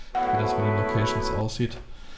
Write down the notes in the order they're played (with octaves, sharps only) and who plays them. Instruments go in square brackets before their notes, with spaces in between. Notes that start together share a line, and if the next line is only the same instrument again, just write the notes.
[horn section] B2 F#3 A3 E4 B4 [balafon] F#5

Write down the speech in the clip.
wie das mit den Locations aussieht.